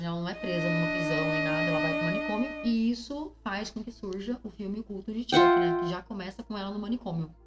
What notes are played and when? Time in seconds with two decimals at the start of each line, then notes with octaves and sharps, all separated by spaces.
0.39 D4 D#5
5.32 F4 E5 F#5 G5